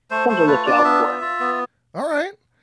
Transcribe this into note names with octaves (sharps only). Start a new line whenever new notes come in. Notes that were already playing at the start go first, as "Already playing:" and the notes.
A3 C5
A3 C5
F4 B4
D4 D5
B3 E5
F4
F4
B3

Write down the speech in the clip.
something to look out for. All right,